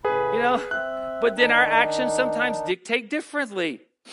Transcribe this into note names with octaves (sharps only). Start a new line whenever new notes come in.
A2 C#3 G#4 B4 B5
C4 E5 F#6
D#3 D4 D#4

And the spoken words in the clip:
you know, but then our actions sometimes dictate differently.